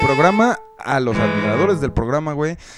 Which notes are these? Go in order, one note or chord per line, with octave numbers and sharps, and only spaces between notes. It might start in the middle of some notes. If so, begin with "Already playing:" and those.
Already playing: A4
G#2 E3 G#3